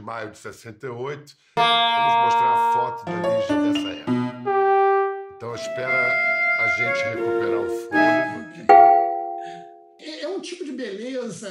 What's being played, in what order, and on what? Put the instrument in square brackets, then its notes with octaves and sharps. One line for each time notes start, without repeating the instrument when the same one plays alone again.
[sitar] A#3
[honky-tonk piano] F3
C#5
D4
F7
B2
[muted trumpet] G4
[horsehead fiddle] E5
[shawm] F5
[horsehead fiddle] C#5
F4 A#4
[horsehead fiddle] D#4 E5 [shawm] G#5
[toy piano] F4 G#4 B4 F5 G5